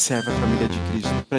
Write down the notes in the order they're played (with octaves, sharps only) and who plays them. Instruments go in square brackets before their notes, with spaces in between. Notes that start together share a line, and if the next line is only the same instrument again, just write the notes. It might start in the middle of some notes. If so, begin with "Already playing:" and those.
[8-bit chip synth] G6
D#2 C3 G3
F2
E2 C3 G3